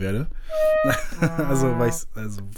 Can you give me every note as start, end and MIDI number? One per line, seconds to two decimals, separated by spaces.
0.51 0.98 75
1.17 1.94 52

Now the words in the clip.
werde. also, weil ich es also,